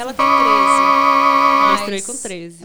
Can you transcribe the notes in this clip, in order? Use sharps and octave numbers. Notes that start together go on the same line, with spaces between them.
C#4 D#5 B5 C#6 D6